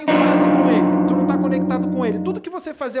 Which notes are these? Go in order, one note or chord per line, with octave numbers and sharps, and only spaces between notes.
F#2 F3 D4 D#4